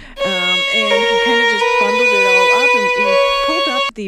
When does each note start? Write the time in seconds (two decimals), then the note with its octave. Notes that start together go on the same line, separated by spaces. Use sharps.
0.18 C#5
0.90 A#4
1.61 B4
3.04 C#5